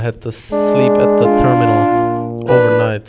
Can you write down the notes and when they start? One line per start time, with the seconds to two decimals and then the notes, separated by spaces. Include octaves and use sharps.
0.52 G#3 D4
1.25 D4 F4
1.91 A#2
2.49 D4 B4